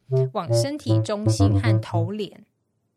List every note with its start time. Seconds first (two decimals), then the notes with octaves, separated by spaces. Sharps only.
0.11 C3
0.49 A#2
0.88 A2
1.26 A2
1.39 G2
1.48 A2
1.52 G2
1.65 A2
1.93 A2